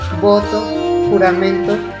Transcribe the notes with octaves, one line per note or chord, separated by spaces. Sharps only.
D#4
F4